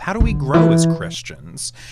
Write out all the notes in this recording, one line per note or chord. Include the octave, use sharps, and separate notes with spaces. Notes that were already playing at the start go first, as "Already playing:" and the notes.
D3
E3